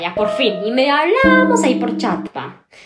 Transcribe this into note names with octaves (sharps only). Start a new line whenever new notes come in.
D#5 E5
G3 D#4 E4 E5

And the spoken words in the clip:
ya por fin. Y medio hablamos ahí por chat, va.